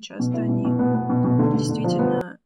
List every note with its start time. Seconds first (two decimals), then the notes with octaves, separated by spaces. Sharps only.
0.20 B2
0.34 E4
0.49 B2
0.65 B2
0.79 B3
0.94 B3
1.10 B2
1.24 B2
1.39 D3
1.54 D3
1.69 D3
1.84 F3
1.99 B3